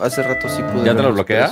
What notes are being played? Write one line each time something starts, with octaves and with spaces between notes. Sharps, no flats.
D#4 E5
F2 G#2 D3 D#5
G#2 A3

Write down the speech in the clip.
Hace rato sí pude ¿Ya ver te lo los bloquea?